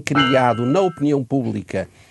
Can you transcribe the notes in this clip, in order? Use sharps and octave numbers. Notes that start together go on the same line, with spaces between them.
E6 F#6 G6 C7 F7 F#7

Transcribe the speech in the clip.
criado na opinião pública